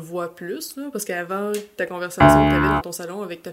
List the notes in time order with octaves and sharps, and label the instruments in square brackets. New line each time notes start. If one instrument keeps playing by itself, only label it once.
[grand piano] D2